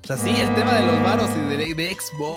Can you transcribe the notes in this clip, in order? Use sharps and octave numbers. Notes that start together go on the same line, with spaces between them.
G#2 A#3 B3